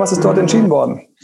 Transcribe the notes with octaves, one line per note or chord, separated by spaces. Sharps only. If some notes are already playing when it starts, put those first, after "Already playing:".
Already playing: B4
D#3 F#3 A#3
F3 G#3 B3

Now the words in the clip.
Was ist dort entschieden worden?